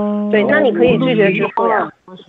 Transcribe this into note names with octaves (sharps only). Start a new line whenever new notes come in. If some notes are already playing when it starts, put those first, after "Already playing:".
Already playing: G#3
E3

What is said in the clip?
对，那你可以拒绝支付呀。